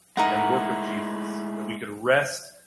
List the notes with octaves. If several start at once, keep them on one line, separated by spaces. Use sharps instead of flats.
G#3 A3 D#4 E4 A#4 F#5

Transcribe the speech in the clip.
and work of Jesus, that we could rest